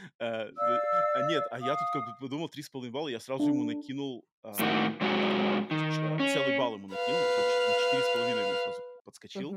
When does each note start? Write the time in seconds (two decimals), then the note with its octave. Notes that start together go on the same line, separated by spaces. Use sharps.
0.58 D5 F5 E6
1.62 F5 D#6
3.40 D4
4.59 A2 D#3 A#3 F#4
5.01 G#2 C3 F#3 G#3 F#4 G#4
5.71 D#3
6.20 C#4
6.96 B4 F5